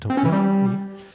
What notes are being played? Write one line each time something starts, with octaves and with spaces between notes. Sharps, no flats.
C4
C#4
E3
G3